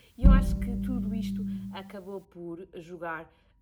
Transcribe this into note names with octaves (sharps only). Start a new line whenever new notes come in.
A1 G3